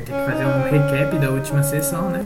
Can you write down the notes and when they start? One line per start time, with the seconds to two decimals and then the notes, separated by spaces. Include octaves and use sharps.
0.11 C#4
0.31 D#4
0.45 C#4
0.58 C4
0.71 C#4
1.11 D#4
1.50 C#4
1.91 C4